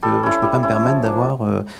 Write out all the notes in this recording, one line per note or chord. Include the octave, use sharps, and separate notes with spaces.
G3 A4
C#4 E4
G3
C#4 E4
F3
A#3 D4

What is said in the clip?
que je ne peux pas me permettre d'avoir euh,